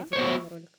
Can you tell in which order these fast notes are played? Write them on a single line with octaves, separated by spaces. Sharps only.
C#5 C5 B3 F#4 E4